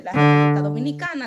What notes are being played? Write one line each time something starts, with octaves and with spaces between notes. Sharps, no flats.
D3